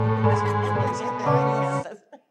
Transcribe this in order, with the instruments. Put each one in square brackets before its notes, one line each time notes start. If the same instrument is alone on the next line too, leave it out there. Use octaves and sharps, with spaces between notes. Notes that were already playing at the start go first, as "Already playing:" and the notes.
Already playing: [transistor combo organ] A2 [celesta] A4 D5 G#5 B5
[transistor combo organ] G#2 [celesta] A4 D5 G#5 B5
[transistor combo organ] B2 [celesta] A4 D5 G#5 B5
[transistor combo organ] C#3 [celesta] B4 D5 F#5 A5 D6